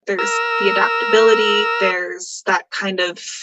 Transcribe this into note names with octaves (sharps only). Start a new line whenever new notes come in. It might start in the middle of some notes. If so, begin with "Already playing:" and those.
A#4 E6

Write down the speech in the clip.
There's the adaptability, there's that kind of